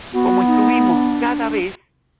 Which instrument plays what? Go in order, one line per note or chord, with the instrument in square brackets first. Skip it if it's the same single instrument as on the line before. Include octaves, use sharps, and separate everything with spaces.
[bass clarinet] B3 [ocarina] F#4
[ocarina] D#4
D4